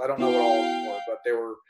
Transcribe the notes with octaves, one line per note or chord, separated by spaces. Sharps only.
B3 E4 F#4 F5 G5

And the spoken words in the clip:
I don't know what all of them were, but they were.